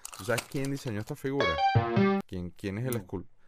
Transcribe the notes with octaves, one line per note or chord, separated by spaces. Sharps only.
C#5
G5
A#2
G3